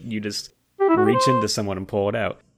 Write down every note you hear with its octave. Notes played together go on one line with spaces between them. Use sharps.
G4
E4
F#4
G4
C5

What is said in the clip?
You just reach into someone and pull it out.